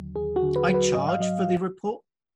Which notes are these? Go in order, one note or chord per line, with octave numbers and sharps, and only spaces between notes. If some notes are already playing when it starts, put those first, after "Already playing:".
Already playing: D#2 D3 F#3
D#2 G#4
F#4
D3
B4
F#3
B4
G#2 D#5
F5
F#3 D#5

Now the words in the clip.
I charge for the report.